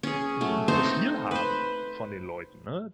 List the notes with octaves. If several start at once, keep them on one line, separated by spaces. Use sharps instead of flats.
C#4 G#4
F#3 A3
C4 D#4 A4 C5
B4 C5